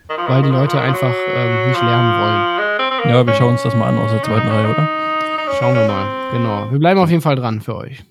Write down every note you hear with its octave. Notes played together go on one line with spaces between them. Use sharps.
D#3
F3
D#3
F3
D#3
F3
D#3
F3
D#3
F3
F#3
F3
G#3
C4
C4
A#3
C#4
C#4
D#4
D#4
C#4
D#4
D#4
C#4
C#4
C#4
C4